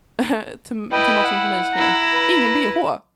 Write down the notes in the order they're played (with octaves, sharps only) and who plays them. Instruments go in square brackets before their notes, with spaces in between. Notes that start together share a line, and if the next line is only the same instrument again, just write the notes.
[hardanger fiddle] E4 [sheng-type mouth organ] B4 D#5 G5
[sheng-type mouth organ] F#5
[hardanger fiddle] E4 A#5
[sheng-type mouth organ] B4